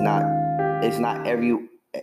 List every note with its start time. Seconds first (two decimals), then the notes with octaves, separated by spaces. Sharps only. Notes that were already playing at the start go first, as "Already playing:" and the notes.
Already playing: D#2 D#3 G#3 C#4 F4
0.59 G4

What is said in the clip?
not it's not every